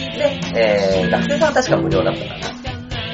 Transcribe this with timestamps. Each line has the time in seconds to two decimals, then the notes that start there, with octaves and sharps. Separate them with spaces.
0.27 F2
0.99 F3 A#3 G#6
1.68 D3 E4 G4 C5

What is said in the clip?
で、えー学生さんは確か無料だったかな。